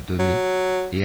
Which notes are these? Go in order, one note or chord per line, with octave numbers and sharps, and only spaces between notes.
F#3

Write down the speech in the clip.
donné, et